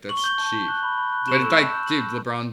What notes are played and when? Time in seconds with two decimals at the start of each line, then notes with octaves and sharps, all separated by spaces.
0.09 C#6 F#7
0.17 G7
0.24 G6 F#7
0.38 A5
0.53 A5
0.68 F#6
0.83 B5
0.98 B5
1.13 F#6
1.27 C#6 E7
1.42 E6
1.57 A5 F#7
1.72 G6
1.86 G6 F#7
2.01 C#6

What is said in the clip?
that's cheap. Dude. But it's like, dude, LeBron